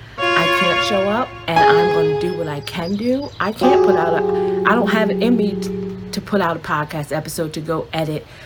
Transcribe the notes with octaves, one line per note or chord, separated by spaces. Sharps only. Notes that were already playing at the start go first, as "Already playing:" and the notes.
F4 C#5
G#4 G#5
F#3 F4 G4 G#4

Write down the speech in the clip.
I can't show up and I'm going to do what I can do. I can't put out a, I don't have it in me t- to put out a podcast episode to go edit,